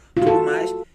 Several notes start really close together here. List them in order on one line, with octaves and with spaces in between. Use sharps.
F4 F#4 A4